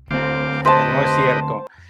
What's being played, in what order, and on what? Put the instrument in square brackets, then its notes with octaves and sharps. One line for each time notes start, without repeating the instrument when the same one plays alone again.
[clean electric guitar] D2 C4 [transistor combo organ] C5 F5 D6
[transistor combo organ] G4 B4 D#5 [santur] C5 A5